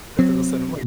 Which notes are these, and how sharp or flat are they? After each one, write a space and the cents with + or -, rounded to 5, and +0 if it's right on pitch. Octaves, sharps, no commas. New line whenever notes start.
F#3 -20 C4 -15